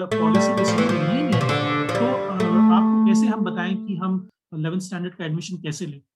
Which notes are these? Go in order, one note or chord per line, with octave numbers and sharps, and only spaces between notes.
A3
G3
G3
F3
E3
F3
B2
C3
D3
F3
G3
A3